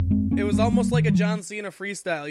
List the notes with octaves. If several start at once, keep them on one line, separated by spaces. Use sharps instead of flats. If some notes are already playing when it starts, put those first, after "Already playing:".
Already playing: G1 F2
G#3 C4
A#3 C#4
G#1 G2 G#3 C4
G3 A#3
D#3
G3
F3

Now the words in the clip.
it was almost like a John Cena freestyle.